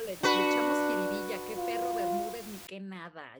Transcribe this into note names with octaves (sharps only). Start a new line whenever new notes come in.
D4 F#4 B4
F4